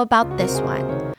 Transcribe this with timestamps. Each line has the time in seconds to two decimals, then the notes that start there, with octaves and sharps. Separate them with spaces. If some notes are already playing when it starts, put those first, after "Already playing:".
0.22 C#2 F4
0.31 F#4
0.39 C3 A#4
0.48 C5
0.55 C#2 G#4
0.72 C3 C5
0.89 D#3 C#5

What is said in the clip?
about this one?